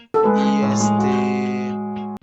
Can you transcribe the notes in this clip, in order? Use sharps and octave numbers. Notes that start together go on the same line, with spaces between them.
A4
G#3 B4
G#3
A2
G#3
F#4